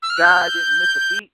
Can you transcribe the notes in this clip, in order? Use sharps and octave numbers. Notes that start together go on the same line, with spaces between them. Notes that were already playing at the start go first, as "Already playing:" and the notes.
E6
F6
F#6
G6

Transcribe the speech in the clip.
Guy didn't miss a beat.